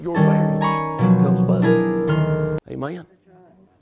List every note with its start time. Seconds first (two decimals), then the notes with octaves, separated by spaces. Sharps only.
0.14 D#3 G3 C#4 A4
0.61 G#5 A#5 B5 C#6
0.98 B2 F3 F#3
1.62 D4 E4 G#4 A#4
2.07 D2 D#3 C6 F6